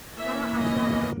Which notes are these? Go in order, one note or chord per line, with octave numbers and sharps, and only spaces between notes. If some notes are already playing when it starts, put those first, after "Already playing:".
E3 A#3 C#4 E5
D#5